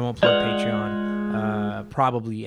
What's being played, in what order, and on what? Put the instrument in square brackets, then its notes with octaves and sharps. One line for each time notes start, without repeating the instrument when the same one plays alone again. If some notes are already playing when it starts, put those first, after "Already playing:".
[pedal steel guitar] G#3 F4 F#5 [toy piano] B4 D5